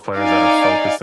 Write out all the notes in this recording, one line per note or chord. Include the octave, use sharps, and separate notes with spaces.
D#4 D5 F5 G#5